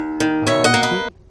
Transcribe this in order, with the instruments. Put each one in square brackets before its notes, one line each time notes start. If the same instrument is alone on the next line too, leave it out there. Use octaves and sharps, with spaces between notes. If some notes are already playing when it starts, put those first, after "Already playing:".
Already playing: [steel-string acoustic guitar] D#2
D#3
B2 C#5 E5
D#5 F#5
A#3
B4 D#5